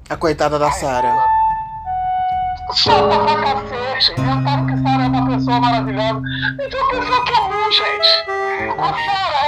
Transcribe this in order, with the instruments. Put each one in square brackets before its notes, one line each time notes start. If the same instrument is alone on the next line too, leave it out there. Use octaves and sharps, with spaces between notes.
[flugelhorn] A5
F#5
[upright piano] A1 G#3 D5 C#6 F6 F7
[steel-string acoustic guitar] C3 C4 D#5
[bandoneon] G2
D#6
C6
G#4
G#4
E5
G4
A2
D#3
A#5